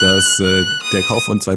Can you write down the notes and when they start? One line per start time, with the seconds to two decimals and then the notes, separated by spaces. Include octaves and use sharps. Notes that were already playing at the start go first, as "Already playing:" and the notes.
Already playing: F#6
0.45 F#6
0.83 D#6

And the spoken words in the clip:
dass äh, der Kauf von zwei